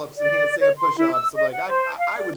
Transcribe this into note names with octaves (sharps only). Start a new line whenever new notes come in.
D5
C#5
C6
E4
E6
D#5
F#5
C5
F5
D5